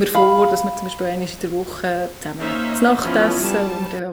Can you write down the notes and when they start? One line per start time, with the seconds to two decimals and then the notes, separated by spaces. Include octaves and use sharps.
0.15 F5 B5
2.38 A#3 C#4 D#4 C5 E5
3.02 E3 F3 B3 C#4 E4 F4
3.39 G3 A5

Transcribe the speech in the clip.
wir vor, dass wir zum Beispiel einmal in der Woche zusammen zu Nacht essen, wo wir dann